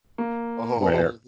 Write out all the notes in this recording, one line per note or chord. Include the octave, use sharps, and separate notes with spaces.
A#3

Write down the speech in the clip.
Oh Where?